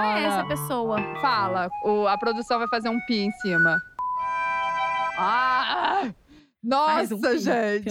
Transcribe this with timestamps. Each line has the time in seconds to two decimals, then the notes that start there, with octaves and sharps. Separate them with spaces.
0.25 C#4 B5 C#6
0.42 D3
0.81 D#3
0.98 F4 G4 A5
1.15 E5 D6 D#6
1.35 A#2
1.70 G#5
2.48 D#6
2.83 F#5
3.41 F#6
4.20 E5 G5